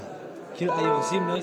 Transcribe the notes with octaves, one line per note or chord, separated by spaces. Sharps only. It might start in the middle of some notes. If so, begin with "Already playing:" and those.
B4
A3
A4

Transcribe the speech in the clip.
כאילו, היורשים לא...